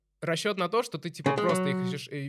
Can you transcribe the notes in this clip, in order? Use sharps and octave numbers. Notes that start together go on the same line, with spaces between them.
C#3
G#3
F#3